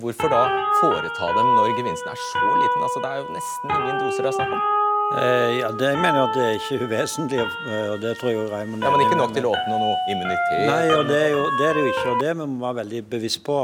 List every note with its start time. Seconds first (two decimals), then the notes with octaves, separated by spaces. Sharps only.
0.20 A4
0.32 G#4
0.44 G4
0.57 G#4
0.91 A#4
1.28 B4
2.35 B4
3.70 G#4
3.79 G4
4.39 G4
4.51 G#4
5.95 A4
7.38 A#4
8.82 B4
9.54 F#5
10.25 F5
10.90 D#5
10.98 D5
11.34 C#5
11.70 C5
11.97 A#4
12.05 B4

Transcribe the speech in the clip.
Hvorfor da foreta dem når gevinsten er så liten? Altså, det er jo nesten ingen doser det er snakk om. Eh, ja, det, Jeg mener at det er ikke uvesentlig. og det tror jeg Raymond ja, Men ikke nok til å oppnå noe immunitet? Nei, og det er, jo, det er det jo ikke. og Det vi må være veldig bevisst på.